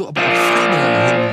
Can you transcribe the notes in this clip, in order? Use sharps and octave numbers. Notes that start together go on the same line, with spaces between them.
A#2 F3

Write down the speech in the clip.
du aber auch feiner hin.